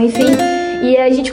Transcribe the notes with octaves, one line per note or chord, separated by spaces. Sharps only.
F4
D4
E4
C4
F4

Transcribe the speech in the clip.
enfim. E a gente